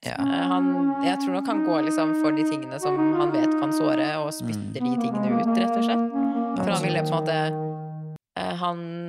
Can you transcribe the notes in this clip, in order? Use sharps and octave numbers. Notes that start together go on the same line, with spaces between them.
C#4
D#4
F#4
D#4
F4
D#4
B3
A#3
G#3
A#3
A#3
C#4
A#3
F#3
F3
D#3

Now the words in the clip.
Ja. Eh, Han, jeg tror nok han går liksom for de tingene som han vet kan såre, og spytter de tingene ut, rett og slett. For han ville på en måte eh, han,